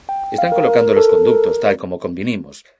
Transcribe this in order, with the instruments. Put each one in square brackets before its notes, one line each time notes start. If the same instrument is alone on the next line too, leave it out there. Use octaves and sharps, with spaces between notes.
[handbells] G5
G5
F5
A#4
A#4
A#4
A4
A4
A#4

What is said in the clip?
Están colocando los conductos tal como convinimos.